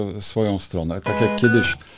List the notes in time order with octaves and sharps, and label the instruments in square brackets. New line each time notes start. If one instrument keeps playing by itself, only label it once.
[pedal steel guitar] G#3 B4
[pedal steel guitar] B3 [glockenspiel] F#6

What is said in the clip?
e, swoją stronę. Tak jak kiedyś